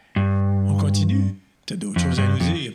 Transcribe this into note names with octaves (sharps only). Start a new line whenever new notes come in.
G2
F2
G2
F2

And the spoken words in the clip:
On continue? Tu as d'autres choses à nous dire?